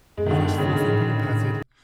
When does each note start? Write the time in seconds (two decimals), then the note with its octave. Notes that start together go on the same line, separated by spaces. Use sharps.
0.17 F#2 G#3
0.26 D#3
0.31 D3
0.44 G2 D#3
0.58 C#3
0.72 G#2
0.86 A2
1.00 A#2
1.13 A2
1.26 A2